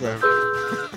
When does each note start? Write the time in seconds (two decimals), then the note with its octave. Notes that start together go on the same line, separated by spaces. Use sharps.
0.21 G#4 B4 C6 E6 G6